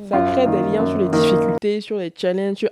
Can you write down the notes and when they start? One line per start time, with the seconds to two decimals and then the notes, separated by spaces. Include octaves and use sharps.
0.13 F#2 F4
0.46 D#3 A#3
0.79 F#2
1.13 D#3 A#3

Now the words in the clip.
Ça crée des liens sur les difficultés, sur les challenges.